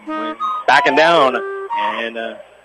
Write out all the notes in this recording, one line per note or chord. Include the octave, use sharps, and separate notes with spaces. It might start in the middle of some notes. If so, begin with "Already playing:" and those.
D#4
D#6
B5
A5
A4
G4
A#5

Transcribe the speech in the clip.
went backing down, and uh,